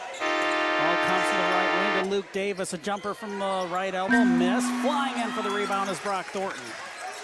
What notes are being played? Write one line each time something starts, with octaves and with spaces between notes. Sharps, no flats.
D#4 F4 G4 A4
B3 G6 A#6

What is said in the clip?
Ball comes to the right wing to Luke Davis. A jumper from the right elbow. Miss. Flying in for the rebound is Brock Thornton.